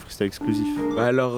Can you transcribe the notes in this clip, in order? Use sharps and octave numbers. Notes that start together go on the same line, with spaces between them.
D4
G#3 A#3 D4 A#4
D6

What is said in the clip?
freestyle exclusif. Bah alors,